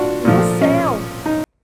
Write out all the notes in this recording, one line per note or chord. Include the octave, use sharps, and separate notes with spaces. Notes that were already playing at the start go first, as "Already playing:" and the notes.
Already playing: D4 F4 F#4
A#2 F3 A3
C#4
D#4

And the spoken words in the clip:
do céu